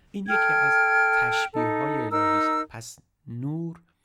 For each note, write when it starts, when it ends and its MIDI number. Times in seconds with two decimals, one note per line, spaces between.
0.28 1.45 69
0.28 1.45 79
0.28 1.45 89
0.28 1.45 92
1.53 2.10 63
1.53 2.10 69
2.10 2.61 63
2.10 2.61 70
2.10 2.61 88